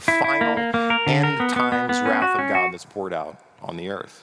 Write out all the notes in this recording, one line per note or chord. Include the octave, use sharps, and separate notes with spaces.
E4
E4
A#3
A#3
A#3
A#4
D3
A#4
B3
B3
B3
B3
C#4
F#4
C#4
F#4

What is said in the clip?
final end times wrath of God that's poured out on the earth.